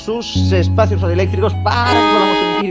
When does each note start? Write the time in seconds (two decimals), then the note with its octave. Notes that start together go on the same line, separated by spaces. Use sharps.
0.35 F#2
1.85 D#4 G#4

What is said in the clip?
sus espacios radioeléctricos para que podamos emitir.